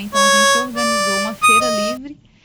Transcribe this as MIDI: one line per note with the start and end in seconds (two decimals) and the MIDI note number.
0.14 0.62 73
0.76 1.29 74
1.43 1.59 87
1.61 1.91 75